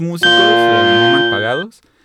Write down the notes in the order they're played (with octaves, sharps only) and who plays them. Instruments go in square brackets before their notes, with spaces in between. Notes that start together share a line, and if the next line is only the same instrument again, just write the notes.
[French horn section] A#2 F4 [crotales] G6 G7